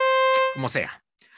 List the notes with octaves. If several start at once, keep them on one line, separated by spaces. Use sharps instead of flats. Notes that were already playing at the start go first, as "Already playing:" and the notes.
Already playing: C5